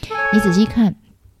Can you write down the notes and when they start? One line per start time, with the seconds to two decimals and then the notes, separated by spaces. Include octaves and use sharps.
0.10 A4
0.14 G#5
0.18 C#5
0.22 C#6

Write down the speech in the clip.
你仔细看，